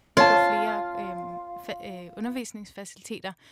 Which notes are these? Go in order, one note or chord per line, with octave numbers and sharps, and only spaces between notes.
F4 C#5 A5